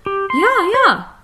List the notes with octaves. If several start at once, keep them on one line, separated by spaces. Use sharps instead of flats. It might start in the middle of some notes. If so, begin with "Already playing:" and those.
G4
C6
C#5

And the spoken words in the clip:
ja, ja.